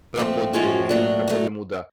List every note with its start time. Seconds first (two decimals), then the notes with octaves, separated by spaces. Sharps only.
0.16 A#2 F3 A3 C4
0.53 A2 F3 G#3 C#4 F#4
0.89 A2 F#3 A#3 D4
1.28 D#3 F#3 A3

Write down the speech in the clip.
Para poder para poder mudar.